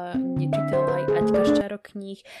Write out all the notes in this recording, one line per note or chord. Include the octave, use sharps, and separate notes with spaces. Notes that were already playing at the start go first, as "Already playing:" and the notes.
C4
D3
E5
C5
B4
G#4
A3
D5
D4